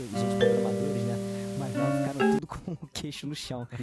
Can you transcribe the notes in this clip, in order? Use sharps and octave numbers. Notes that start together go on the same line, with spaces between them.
A#2 G3
A#4 B4
C#3 C#4 D4
A3 G4 G#4